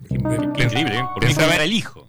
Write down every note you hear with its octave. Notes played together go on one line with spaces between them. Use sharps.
C2
D#4
D4
D5
F#5
C#6
D3
D#4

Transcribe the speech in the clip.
Qué, increíble, ¿eh? Porque contra el hijo.